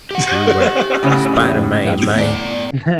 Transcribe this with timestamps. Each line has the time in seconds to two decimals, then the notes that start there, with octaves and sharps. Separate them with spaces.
0.11 G4 F#5
1.03 A2 C#3 C#4
2.15 B3 D5